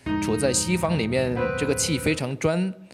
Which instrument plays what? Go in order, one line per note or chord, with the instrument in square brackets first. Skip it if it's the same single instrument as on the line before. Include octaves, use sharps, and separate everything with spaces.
[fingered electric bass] D1 F2 G#3 [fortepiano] D#4
[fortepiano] B3 C4 B4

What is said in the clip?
处在西方里面，这个气非常专